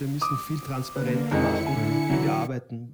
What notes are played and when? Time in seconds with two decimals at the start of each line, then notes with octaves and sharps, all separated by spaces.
0.22 D6 D#6
0.96 D3 A#3 B4
1.31 F2 D3 D#3 G#3 E4 C#7
1.66 G#5
2.10 E3 F#3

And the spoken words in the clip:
Wir müssen viel transparenter machen, mhm. wie wir arbeiten.